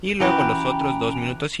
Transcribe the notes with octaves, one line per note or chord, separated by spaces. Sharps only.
E3 C#4 F#4 G4 B4 G5 A#5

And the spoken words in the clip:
Y luego los otros 2 minutos